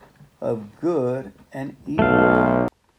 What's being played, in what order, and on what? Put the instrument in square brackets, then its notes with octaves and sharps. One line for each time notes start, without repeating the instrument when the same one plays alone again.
[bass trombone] B1 [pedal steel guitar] A3 F5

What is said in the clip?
of good and evil.